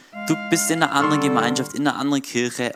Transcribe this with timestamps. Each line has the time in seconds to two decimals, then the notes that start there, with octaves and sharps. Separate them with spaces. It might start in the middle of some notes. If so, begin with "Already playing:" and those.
0.15 G#3 F5
1.00 D3 G3 A4 C6 C#6 F6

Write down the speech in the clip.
Du bist in einer anderen Gemeinschaft, in einer anderen Kirche.